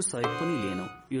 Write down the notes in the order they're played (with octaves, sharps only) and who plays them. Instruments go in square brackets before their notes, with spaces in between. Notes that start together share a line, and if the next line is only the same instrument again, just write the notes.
[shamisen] D3 [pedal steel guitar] C5 [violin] F#5 D#6